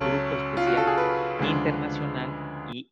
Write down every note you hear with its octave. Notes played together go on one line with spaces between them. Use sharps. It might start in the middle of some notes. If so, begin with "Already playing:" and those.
Already playing: C#2 C#3 F#3 C#4 A4
F4
F#4
A4
G#4
B4
D2 C#3 F3 G#3 D4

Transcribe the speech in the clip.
grupo especial, internacional y,